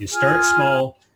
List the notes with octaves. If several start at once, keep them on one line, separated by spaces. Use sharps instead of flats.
F4 G#4 G#5 F6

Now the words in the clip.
You start small,